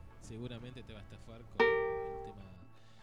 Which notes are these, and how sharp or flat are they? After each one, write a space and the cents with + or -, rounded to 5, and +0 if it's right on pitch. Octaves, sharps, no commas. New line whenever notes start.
G4 +0 A#4 -20